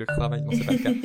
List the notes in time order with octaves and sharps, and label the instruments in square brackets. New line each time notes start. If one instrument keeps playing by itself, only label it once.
[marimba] D3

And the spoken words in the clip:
le travail. Non, c'est pas le cas.